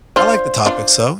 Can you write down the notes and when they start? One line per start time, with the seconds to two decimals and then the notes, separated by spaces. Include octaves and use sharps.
0.16 D4 F4 C5
0.66 D4 F4